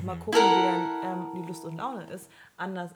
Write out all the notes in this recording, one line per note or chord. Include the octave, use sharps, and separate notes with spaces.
E4 A4 A#4 F#5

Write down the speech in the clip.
mhm. mal gucken, wie dann ähm, die Lust und Laune ist. Anders